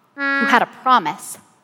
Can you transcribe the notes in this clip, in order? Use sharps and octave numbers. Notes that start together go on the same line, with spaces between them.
C#4